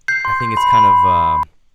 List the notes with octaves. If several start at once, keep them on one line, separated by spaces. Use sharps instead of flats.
G6 C7
C6
G6
B5
B5